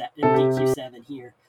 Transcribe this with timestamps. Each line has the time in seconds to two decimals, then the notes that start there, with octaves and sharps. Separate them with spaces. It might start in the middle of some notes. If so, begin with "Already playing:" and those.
0.23 C3 A4
0.34 G4
0.57 G4